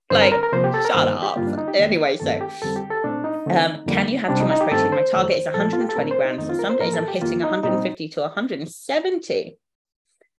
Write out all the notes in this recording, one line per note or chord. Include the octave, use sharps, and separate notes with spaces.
G2 D3 G3 C4 C5
A#4
A#4
A#4
C3 F3 A#3 C5
G4
A4
A#4
G2 D#3 A#3 C5
G4
G2 D3 G3 A#3 F4
D4
D#4
G4
F2 D#3 A#3
G2 D#3 A3 C4 A4
G4
F2 D3 G3 C4 A4
G4
A4
A#2 A3 C4 D4
D#4
D3 A3 C4
F2 D3 G3 A#3
C3 G3 C4 D4
D#4
D#4
G4
G2 D#3 A3 C4 A4
C5
F2 D#3 A3
A#2 F3 A#3 A4
F4
G4
A4
A#2 A3 C4 A#4
C5
D#4
F2 D#3 A3 C4 D#4
F4
A#4
C5
A2 F3 A#3 A#4
A4
G4
F2 D#3 A#3 F4
D#4
A#2 G3 C4 D#4